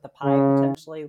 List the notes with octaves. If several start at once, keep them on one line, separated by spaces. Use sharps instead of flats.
C#3